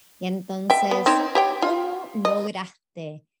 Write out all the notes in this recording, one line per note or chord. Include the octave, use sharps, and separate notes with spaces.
E5 G5
B3
C4 D#4 C#5
G4 C#5 G5
F4
D#5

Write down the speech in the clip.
Y entonces, ¿cómo lograste